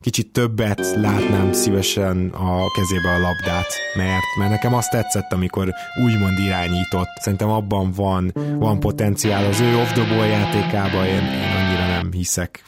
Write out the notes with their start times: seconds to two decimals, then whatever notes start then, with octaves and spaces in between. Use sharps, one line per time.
0.78 F#2 G5
1.03 C2
1.18 B2 G3 F4 A4
2.60 C6
2.95 G#6
3.42 D5
3.74 A#6
4.07 B5
4.42 F#5
4.75 F#5
5.73 F5
8.36 D3
9.24 G#2 B2
9.52 E3 F3
10.85 C2
11.42 A3 G4